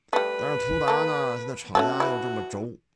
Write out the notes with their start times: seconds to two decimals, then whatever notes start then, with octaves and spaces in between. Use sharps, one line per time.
0.13 G3 A3 B4
0.88 A#3 A4
1.75 A3 C#4 F#4 A4
2.00 E3 E4